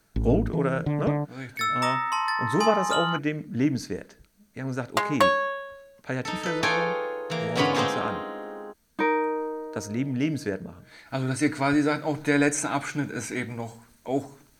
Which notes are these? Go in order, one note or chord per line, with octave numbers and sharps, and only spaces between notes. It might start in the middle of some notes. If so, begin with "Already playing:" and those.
A1
E3
D3
D3
E6 A6 C#7
A#5 D#6 A#6
A5 C6
A6
G#5 C6 D#6
D#6 F6 F#7
G#3
C#5
D#4 A4
A4 B4
F4 G#4 A4 C#5 G5 G#5
E3 A#3
G#2 D3 B3 C#4 F4 B5
G#3 C4 D#4 F4 G4 G#4
D#4 A#4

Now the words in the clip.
rot oder, ne? Richtig. Und so war das auch mit dem Lebenswert. Wir haben gesagt, okay, Palliativversorgung, worauf kommt es da an? Das Leben lebenswert machen. Also dass ihr quasi sagt, auch der letzte Abschnitt ist eben noch auch